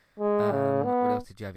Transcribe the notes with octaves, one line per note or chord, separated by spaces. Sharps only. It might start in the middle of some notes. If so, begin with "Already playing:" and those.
G#3
C#3
B3